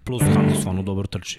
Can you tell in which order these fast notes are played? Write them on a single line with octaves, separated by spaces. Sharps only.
D3 G2 A3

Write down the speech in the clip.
Plus da. Hunter stvarno dobro trči.